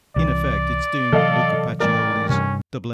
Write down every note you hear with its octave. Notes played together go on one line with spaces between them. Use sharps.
C2 C3 E3 D5
C3 E3 F#3 A4 D#5 F5
A1 A#4 D5
G2 C3 C#4